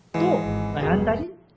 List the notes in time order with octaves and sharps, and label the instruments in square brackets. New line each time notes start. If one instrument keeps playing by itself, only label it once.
[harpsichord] G#2 [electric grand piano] E3 [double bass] G#3
[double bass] G#1
[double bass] F1 B3 [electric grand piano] C#2 F#4 G#4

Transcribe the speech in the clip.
と悩んだり、